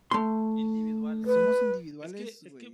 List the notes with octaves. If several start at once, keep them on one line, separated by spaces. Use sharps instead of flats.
A3 C6
B4